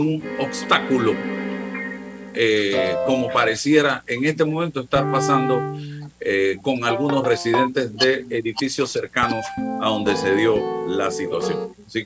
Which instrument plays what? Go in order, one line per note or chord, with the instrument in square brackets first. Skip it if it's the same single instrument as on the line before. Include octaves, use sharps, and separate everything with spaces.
[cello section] G3 B3 C4 D4 G#4 A#4
[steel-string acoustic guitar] F2 C5 E5
[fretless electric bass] D3 [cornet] G4
[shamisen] G3
A#4
F3
E4
[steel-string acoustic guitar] G5
[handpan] A3 C4
[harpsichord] A#2 D3 E3 [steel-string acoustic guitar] B4 G#5
[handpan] F#4 [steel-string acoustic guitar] A4
[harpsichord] F#3 A#3 G#4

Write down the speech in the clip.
un obstáculo eh, como pareciera en este momento estar pasando eh, con algunos residentes de edificios cercanos a donde se dio la situación. Así